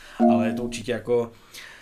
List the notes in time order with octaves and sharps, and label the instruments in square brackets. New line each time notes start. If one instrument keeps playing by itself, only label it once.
[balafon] A#3 F4 D#5 F5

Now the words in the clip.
ale je to určitě jako